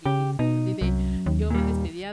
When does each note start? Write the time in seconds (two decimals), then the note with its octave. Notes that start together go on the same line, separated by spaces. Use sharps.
0.06 C#3 G4
0.39 B2 D#4
0.81 C2 F#2
1.26 D#2
1.50 A#2 G3